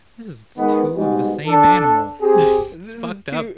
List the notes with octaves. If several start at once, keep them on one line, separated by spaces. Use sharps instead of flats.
D#3 G#3 B3
G#2 B2 G3 G#3
D4 A4
C4 G4 G#4